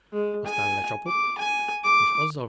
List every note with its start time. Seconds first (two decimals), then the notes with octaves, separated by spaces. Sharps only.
0.13 G#3
0.46 G#5
1.07 D6
1.38 G#5
1.84 D6